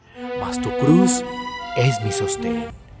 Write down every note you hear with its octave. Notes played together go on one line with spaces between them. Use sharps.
B3
B3
B5
F5
G4
A#3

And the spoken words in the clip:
mas tu cruz es mi sostén